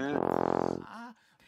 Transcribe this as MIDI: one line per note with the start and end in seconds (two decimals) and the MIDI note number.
0.11 0.80 29